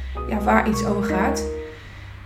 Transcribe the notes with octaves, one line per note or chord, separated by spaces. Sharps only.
B2 G#4 D#6
B2 G#3 A#4 C#6
D2 D#4 F4 B6